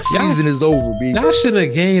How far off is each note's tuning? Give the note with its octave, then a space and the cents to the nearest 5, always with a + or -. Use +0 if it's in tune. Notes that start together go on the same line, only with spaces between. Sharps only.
C6 -20
E5 -10
A#4 +20